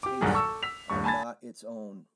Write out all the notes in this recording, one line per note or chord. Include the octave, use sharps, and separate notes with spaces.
G4 D6
D#1 B1 G2 A#2 F#3 G#4
A4 C#6 E6
E6 B6 F7
D#1 G2 C#6
G#5 A5 B5 G#6 A6